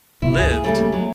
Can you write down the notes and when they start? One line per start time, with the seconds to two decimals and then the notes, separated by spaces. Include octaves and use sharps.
0.22 G#1 C3 B3 E4
0.38 C#2 G2 E3 G#4
0.51 A#3
0.64 C#3 G3 A3
0.80 A#3 C#4
0.92 F#3 G#3